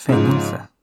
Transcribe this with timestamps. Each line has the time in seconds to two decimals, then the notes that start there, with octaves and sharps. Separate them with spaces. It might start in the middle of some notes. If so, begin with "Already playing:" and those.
0.09 C#3
0.12 G#2
0.15 F3